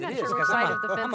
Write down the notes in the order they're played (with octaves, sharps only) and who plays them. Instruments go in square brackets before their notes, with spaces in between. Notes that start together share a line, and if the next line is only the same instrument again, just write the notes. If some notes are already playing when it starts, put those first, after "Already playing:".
[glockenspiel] C#6
D#6
F#6